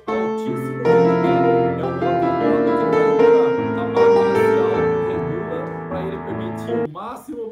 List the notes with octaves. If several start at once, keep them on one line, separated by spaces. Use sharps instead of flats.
A3 A4
C3
F3 A#4
E4
C3 F4
A#4
F2
G4
E3 F4
E4
A#3 D4
E4
E3
A4
C4 A#4
A2
G3 A#4
G4
A2 A4
E2 A4
E2
E3
E2
A2
A#3